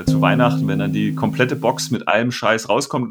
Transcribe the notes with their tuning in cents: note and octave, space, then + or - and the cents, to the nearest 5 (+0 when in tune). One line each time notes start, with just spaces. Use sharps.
D#3 +0 C4 -10